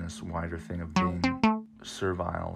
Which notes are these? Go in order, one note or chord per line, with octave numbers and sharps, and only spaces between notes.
F#3
C4
A3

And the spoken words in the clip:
this wider thing of being servile